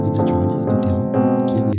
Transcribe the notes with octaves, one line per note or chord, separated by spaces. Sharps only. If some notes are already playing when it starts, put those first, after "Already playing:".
Already playing: D3 F3 A3 C4
D3 F3 A3 C4
B2 G#3 C4
B2 G#3 C4